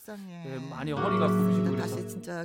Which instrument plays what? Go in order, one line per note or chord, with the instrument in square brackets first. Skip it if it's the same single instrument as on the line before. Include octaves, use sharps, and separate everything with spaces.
[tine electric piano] A2 D4 G#4 [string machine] F#3 E5 [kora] A#3 F#4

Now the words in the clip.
네, 많이 허리가 그렇습니다. 구부시고 그래서 다시 진짜